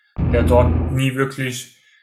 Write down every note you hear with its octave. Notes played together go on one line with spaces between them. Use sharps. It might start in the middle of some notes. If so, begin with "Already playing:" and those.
A#1 E2 B2 D3